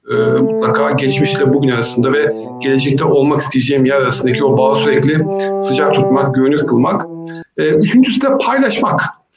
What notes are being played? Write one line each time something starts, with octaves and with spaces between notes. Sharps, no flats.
A3
G3
B2
A2
B2
D3
G3
A3
G3
E3
E3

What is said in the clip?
E, mutlaka geçmişle bugün arasında ve gelecekte olmak isteyeceğim yer arasındaki o bağı sürekli sıcak tutmak, görünür kılmak. E, üçüncüsü de paylaşmak.